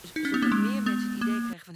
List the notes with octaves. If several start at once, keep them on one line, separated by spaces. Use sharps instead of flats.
D#4
C#4
B3
A#3
G#3
B3
A#3